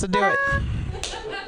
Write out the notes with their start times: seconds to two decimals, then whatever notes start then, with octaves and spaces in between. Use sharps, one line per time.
0.13 B4
0.21 G4
0.29 C#5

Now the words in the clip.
to do it.